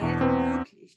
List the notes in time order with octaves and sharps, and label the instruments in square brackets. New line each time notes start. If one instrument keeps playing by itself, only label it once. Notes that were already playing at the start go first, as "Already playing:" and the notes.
Already playing: [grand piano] E2 B2 [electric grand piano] D4
[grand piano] B3 [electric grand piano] C4